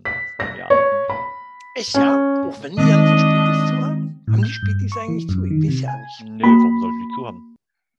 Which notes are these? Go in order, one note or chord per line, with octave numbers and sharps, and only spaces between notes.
B6
A#6
C#5
B5
C#4
D#3 G#3 C4 D4 D#5
A2
G6
G2
C#6
E3
F#2
D#3
C3
G#5
A#3 F#4 B5